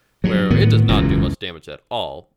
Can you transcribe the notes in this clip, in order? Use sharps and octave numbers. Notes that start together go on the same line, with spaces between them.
G2 F#3
A2 D#3 B3
E1 C#2 F#2 E3